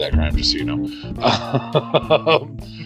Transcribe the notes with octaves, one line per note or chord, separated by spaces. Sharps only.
D#2
D4
C#4